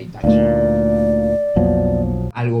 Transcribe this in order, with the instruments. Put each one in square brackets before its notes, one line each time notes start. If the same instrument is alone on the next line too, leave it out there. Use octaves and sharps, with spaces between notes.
[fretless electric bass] D2 A#2 [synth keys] A3 D#4 F5 [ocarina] D5
[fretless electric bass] B1 F3 F#3 [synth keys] F2 A#3 B3